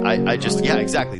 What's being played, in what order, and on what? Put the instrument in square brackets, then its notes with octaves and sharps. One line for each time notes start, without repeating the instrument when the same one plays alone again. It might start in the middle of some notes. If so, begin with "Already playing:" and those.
Already playing: [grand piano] F#3 [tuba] A#3
[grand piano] C#3
[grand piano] F#3 [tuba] G#3
[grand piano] C4
C3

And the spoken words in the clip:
I, I just yeah, exactly.